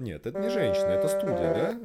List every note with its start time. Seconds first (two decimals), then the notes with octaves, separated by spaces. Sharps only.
0.35 G3
1.26 G3
1.31 F3
1.44 E3
1.54 E3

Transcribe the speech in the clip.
Нет, это не женщина, это студия, да?